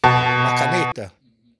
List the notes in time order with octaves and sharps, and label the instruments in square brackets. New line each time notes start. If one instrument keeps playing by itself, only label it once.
[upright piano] B2 A5